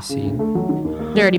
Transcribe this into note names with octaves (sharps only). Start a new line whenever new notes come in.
C#3
D2
A3
F#3
D#3
D#2
A#3
G3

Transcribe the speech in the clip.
scene, Dirty